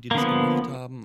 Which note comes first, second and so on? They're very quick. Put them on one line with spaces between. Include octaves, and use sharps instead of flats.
A#3 D3 B3 F3